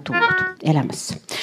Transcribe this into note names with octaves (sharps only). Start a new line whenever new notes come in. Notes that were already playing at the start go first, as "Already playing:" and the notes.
F4
A#4
F#4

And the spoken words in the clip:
tullut elämässä.